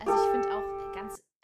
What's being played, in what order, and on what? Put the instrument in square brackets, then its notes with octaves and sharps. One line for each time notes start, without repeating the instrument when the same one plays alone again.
[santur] G4 A4